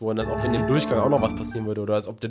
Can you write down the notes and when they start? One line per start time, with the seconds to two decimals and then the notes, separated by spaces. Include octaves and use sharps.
0.21 C#2 G#2 A3 G#4 A5
0.76 D4 C5
0.90 F#2 G#3 E4 G#4
1.17 D1 F#2 A#3 D4 D6
1.51 G5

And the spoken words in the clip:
worden, als ob in dem Durchgang auch noch was passieren würde oder als ob der